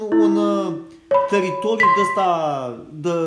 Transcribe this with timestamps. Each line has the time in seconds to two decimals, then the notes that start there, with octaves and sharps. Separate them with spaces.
0.12 E4
1.11 C#5 B5
1.80 C6 B6